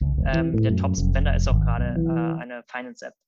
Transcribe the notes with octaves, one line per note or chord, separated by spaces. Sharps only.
C#2
E1
E3
A2
F#2
F1
G#1
B1
E3